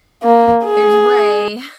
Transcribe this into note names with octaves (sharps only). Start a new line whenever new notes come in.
A#3
G#4